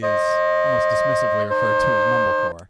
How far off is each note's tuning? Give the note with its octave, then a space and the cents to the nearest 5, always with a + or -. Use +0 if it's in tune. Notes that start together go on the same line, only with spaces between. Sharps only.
C5 +30 D#5 +0
D#4 -30 C5 +25